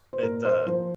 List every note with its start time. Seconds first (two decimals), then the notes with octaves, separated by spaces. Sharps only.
0.13 C5
0.23 A#2 A#4
0.45 C5
0.66 F3 C5